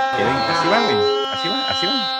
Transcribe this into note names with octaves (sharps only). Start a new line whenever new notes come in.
B2
E2
A2
E3
G#2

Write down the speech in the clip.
Que venga, así va, güey. Así va, así va.